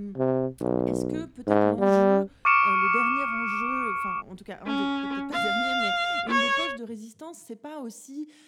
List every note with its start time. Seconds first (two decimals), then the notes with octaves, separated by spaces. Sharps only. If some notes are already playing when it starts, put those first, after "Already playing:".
0.18 C3
0.61 B1
1.47 G#2
1.79 G3
2.45 C#6 D6 F6 C#7 D7 E7
4.66 C#4
5.33 F5
6.29 C#5